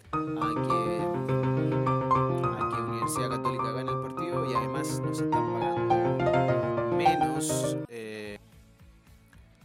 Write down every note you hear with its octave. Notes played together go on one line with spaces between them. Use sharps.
D#3 D#6
D#3
D#3 D6
C3
F3 D6
F3
F3
C3
C3
C3
D#3
C3
C3 D6
C3
C6
C3 D6
F3
A#2 D#6
A#2 D#6
A#2 D6
A#2
D#3 C6
C3 D6
C3 D#6
C3 C6
C3 D6
C3
C3 D6
C3
F3 D#6
C3 D6
C3
C6
C3
D#3
C3
D#3
D#3
A#2 A#5
F3
F3 G#5
A#2
F3 G5
C3
F3 F5
D#5
C3 F5
A#2 D#5
A#2
A#2 D5
F3
D#3 G5
D#3 G5
D#3
C3 D#5
D#3 D5